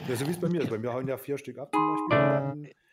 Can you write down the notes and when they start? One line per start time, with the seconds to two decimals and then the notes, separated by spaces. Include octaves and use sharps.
1.73 D#4 G#4 B5 C6
2.11 C#3 A3 D4 D5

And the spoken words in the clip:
Ja, so wie es bei mir ist. Bei mir hauen ja vier Stück ab zum Beispiel und dann